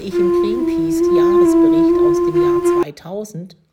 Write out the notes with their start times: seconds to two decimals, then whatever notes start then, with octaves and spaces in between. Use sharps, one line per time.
0.12 F4
0.55 F4
0.60 E4
1.01 F4
1.45 E4
1.89 F4
2.33 F4
2.62 F4